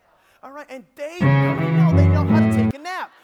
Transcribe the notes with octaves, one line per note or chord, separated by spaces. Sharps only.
C#3
E3
F#2
A2